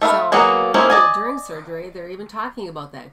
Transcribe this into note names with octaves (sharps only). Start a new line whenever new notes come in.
A3 E5 F5 B5
F#3 A#3 B3 F#4 G#4
G#3 A#3 C4 C#4 E4
D5 D#5 G#5